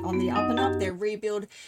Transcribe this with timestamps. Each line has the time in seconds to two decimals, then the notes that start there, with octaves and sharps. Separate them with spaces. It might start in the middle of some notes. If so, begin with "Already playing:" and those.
Already playing: F#2 E4
0.13 B3
0.35 F#3 D#4 D#5
0.57 F#2 G4